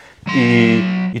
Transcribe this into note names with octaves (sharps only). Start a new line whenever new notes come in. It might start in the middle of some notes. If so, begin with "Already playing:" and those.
F#3 C6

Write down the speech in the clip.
И, и